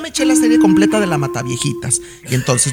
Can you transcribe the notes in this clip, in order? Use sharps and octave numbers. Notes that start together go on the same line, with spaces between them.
D#4
F4